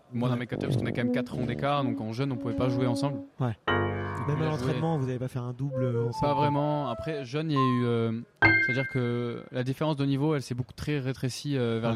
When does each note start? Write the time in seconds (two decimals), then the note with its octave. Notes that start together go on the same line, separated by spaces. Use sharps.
0.11 B2
0.52 G1
1.01 B3
1.33 D2
1.77 C#4
2.34 C#4
3.67 G1 F4 G#4 F6 A#6 F#7
5.70 C5
5.91 A#4
6.12 A5
6.56 E5
7.56 C6
8.42 G6 C7